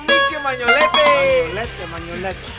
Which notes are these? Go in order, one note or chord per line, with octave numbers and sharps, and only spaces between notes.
C#5
F5
C6
C#6
C6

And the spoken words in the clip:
Mickey, Mañolete! Manolete, Manolete.